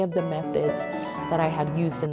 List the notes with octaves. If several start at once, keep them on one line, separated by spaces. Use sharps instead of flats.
B4
F#3 C#5
D3
E5
F#3 D5
E5
G#2 A5
B5
D2 C#6
B5
F#3
C#2
B2